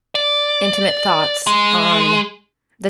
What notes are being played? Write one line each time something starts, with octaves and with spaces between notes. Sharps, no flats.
D5
G#3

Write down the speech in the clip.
intimate thoughts on the